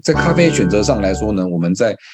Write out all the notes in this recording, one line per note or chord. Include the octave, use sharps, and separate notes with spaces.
C#2 D4 F#4 A4 F#5 G6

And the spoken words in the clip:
在咖啡选择上来说呢，我们在